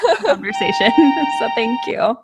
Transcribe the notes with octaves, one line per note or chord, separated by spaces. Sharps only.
G5 A#5